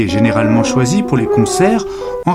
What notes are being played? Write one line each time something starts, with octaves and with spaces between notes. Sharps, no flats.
C#4
D4
D#4
C#4
C4
B3
F4
G4
G#4
G4
F#4
G4
B4